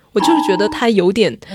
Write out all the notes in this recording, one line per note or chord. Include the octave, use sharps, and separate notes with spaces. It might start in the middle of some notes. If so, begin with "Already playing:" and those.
D4 D#4 A#5 B5 C#6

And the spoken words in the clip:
我就是觉得他有点